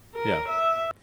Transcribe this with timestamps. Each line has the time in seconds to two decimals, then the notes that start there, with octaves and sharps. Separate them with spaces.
0.14 A#4
0.49 E5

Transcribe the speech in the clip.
ja.